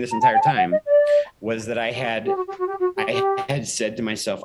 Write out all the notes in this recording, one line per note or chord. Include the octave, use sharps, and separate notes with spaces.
A#5
A5
G5
A5
G5
F#5
D#5
D5
G4
G4
F#4
G4
F#4
G4
F#4
G4
G4